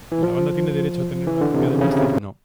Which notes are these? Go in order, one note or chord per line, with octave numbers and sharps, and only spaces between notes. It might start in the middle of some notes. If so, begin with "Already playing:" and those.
E3
F3
E3
D3
C3
C#3
C#3
C3
B2